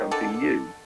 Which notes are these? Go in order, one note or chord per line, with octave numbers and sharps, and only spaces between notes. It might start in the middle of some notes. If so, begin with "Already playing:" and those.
Already playing: D#3
D3 A4